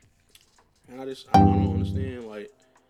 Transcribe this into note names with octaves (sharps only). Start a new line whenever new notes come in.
E2 G2 G5